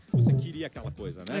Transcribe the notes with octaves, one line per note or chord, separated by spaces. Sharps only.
A#2
C3